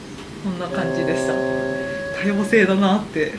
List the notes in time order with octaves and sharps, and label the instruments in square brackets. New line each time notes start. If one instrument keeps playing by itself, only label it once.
[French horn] C3 [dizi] C#5